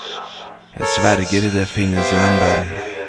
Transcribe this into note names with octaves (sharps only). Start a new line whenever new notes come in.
A4 A#4 C#5
F6
B3 G4 C5 E5 F5 G5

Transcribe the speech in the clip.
Jeg sverger det finnes ingen bønn.